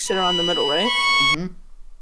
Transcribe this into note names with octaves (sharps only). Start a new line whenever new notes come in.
B5
C#6